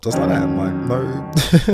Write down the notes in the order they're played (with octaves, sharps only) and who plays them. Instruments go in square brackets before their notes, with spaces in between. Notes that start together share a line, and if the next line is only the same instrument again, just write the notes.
[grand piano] F2 D#3 F#3 C#4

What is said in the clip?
Just like that? Like, no,